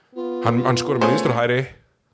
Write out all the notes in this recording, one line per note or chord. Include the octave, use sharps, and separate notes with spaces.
B3 F4
C#3 A3 C5 C#5 G#5